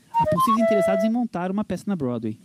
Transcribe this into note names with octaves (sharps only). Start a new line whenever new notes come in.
A#5
D#5
C6
C#6
E5